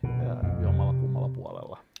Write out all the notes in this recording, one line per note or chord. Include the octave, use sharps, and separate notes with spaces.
B2
F2
C3